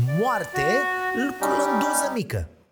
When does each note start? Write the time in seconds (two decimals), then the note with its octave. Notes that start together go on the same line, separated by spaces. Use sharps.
0.07 D5
0.53 F#4
1.41 G3 C#4 D#4 G4